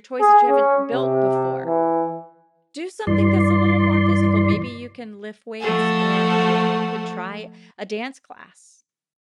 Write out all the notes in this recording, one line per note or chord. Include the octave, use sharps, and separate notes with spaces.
G#4
C#4
C3
E3
G2 E3 D5 C6
F3 A3 A4 F#5